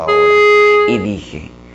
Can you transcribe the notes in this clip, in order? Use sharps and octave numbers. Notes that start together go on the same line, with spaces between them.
G#4